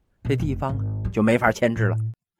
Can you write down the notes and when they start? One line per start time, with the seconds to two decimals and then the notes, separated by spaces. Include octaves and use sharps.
0.25 B2
0.40 F1
0.69 G#1
1.05 G3
1.46 G#3
1.76 A2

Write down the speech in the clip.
这地方啊就没法牵制了。